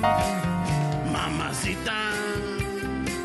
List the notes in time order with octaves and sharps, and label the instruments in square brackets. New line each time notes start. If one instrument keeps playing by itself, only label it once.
[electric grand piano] D#5 F5 F#5 A#5 C#6 D#6